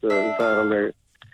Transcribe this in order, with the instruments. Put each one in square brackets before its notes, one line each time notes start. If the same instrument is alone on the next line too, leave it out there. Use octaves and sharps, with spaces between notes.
[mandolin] D4 E5
F4 A4 F5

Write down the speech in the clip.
Það er alveg